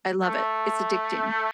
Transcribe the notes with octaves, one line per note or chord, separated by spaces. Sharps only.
A3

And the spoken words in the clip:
I love it. It's addicting.